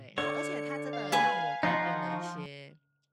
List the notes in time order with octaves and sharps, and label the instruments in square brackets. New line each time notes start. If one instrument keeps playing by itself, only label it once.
[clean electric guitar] D3 C#5 [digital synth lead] C#7
[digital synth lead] F5
[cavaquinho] B4 G#5 B5
[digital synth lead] F3 [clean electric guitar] D#4 F4 F#4